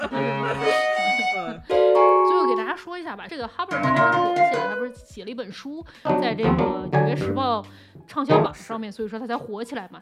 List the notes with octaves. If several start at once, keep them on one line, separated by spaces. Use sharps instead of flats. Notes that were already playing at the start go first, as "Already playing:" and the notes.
C#3
D#5 F#5
F#5
F#4 A4 B4 C5 D5 F5
F#4 G#4 G#5 A#5 C#6
G2
C3
A#2
F4
F5
B4
F#3 B3 D4 D#4
D#2 F3 B3 C4
F#3 A#3 B3 D4
D3 F#3 D5 G#5
G2
D#3 F#3 G#3 A3 D#4 G#4